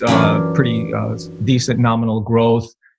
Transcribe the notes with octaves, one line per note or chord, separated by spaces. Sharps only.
F#2 E3 D4 F4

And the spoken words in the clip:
uh, pretty uh, decent nominal growth.